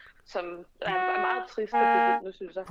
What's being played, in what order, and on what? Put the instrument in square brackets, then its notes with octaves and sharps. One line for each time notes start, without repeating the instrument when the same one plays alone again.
[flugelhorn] F#4
[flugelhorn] A#3 [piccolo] G#5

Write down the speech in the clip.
som er meget trist at bevidne, synes jeg.